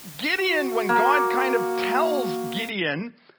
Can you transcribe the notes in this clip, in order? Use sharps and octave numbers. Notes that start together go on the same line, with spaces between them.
F#4
A#3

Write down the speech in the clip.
Gideon, when God kind of tells Gideon